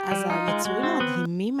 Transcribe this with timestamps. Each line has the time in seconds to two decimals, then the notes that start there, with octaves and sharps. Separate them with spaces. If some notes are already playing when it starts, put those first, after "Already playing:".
Already playing: G4
0.12 G3
0.30 D#4 F4
0.48 G#3
0.65 G#3 F#4
0.83 C4
1.00 B3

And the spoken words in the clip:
אז היצורים המדהימים